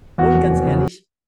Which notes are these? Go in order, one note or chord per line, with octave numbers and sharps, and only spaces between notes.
E2 F#4
F1
F1
C#3